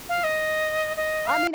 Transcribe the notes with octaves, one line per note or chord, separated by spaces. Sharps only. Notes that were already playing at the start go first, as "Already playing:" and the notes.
F5
D#5
D#5
F5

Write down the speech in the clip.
that's in the world. I mean,